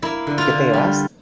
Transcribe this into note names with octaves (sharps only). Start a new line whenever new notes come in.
A#3 E4
D3
F4
D3
G3